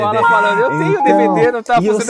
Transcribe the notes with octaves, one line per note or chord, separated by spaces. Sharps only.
A#5 C6 F6
D#4 G#5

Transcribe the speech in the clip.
O Alan falando, eu tenho Então, DVD, não tá e eu funcionando.